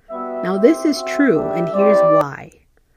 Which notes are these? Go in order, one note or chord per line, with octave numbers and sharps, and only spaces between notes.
G3 B3 F#4 E5
C4 G4 E5
C4 F#4 E5
G3 D4 G4
C4 E4 G4 D5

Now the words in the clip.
Now, this is true, and here's why.